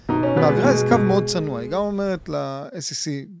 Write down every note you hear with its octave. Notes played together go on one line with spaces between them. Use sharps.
B2 D#4
C#4
B2 B3
G#3
B2 G#3
B2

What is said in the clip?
היא מעבירה איזה קו מאוד צנוע, היא גם אומרת ל-SEC,